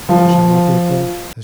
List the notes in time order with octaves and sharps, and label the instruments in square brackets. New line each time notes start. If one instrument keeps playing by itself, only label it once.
[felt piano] F3